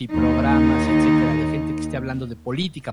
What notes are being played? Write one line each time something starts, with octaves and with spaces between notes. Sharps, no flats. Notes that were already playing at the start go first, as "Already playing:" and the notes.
D#2 D#4